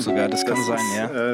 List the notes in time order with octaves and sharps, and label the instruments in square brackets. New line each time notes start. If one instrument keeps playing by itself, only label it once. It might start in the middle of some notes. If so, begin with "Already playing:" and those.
[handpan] C#4 F#4 [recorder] E5
[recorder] F#5
B5
B5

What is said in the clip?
sogar, das kann sein, ist, ja.